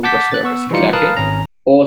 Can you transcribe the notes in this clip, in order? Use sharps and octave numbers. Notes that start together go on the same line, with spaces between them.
F#5 A5 D6 G6 B6
F#6 A6
B3 C#6 E6
E3 F3 G3 D#4 F4 C#7
A#4 B4 F5 A5 D#6 F#6
G#1 C#4 A#5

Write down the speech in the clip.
un proceso de reciclaje o